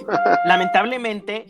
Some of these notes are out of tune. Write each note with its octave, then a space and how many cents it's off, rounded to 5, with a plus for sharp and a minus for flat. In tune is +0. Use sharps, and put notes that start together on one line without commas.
F5 +10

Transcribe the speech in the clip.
lamentablemente